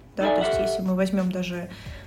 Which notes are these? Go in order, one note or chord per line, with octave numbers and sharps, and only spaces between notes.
D#4 A4 D5 E5 G#5
G4 A4 E5 F#5